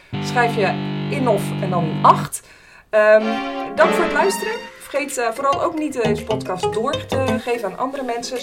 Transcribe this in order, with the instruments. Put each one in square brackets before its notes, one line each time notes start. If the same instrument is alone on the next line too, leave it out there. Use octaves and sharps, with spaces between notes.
[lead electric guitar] D3 G3
[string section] C#4 F4 G4
F#3 G#3 A3 C4 D4
A#5
[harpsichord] F4
D#2
C3
G#4
C5
G2
A3